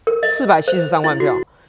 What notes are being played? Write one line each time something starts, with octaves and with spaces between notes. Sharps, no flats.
A#4
D#5
C5
E4
F#4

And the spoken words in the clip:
四百七十三万票